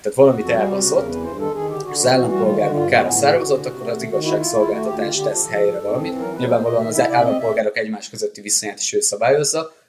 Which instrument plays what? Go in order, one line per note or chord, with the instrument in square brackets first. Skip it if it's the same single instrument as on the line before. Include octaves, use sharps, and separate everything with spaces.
[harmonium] F2 F#4
F2
G3 A4
G#4
C3 G4
C#3 F#4
E2 A#4
E3 B4
G2 C5
D#3 A4
D#3 G#4
D3 G4
D3 F#4
E3 F#4
E3 F#4
G3 F#4
D#3 F4
D3 F#4
G2 F4
B3 F#4
G4
A2 G#4
D3 G#4
D3 F#4
C3
C3
A3
D#3
D#3 F#4
E4 F#4
E4 F4
E4
F4
A3 F#4
D2 G4
D3 F4
D3 G4
F3 A4
F3
G#2
G#2
C4
E3
F#3 A#4
F#3 B4
B2 C5
B2 D#5
D#3 E5
E4 E5
C3 D5
E5
C4 D#5
E5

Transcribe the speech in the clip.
Tehát valamit elbaszott, az állampolgárnak kára származott, akkor az igazságszolgáltatás tesz helyre valamit. Nyilvánvalóan az állampolgárok egymás közötti viszonyát is ő szabályozza,